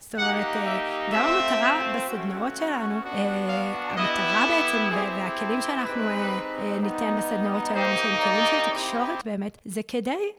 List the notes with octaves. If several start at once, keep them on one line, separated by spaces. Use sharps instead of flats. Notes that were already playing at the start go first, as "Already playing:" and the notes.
A#3 D#4 G4 F#5
E5
A3 C4 F4 E5
A3 C#4 F#4
B3 D4 F#4
F5
B3 E4 G4 D#5
A4
C4 E4 G4 G#4
A4
G#3 C4 D#4 G4 B4
G3 B3 D#4
A#3 D#4 G4 C5
D5
C4 E4 G4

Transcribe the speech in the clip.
זאת אומרת, uh, גם המטרה בסדנאות שלנו, uh, המטרה בעצם, והכלים שאנחנו ניתן בסדנאות שלנו, שהם כלים של תקשורת באמת, זה כדי